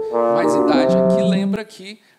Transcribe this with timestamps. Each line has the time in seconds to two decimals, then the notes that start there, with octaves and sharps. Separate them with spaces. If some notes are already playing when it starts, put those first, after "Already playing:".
Already playing: A4
0.13 A#2
0.43 A#2 D#4 G4
0.59 D4 F#4
0.74 C3 C4 D#4
0.89 F#3
1.05 F#3
1.15 G3
1.24 F#3
1.35 G3